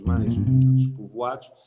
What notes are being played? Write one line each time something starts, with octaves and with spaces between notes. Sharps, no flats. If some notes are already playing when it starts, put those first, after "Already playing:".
F2
A2
A#2
G2
C3